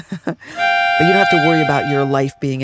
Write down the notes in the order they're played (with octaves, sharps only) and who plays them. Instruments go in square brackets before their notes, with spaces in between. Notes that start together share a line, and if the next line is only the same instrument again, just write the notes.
[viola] F5 G5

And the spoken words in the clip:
but you don't have to worry about your life being